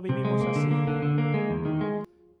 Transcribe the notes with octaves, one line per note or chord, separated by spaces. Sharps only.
C3
G#3
A#3
D3
A#3
D3
D3
A#3
G#3
E2
D#3
G#3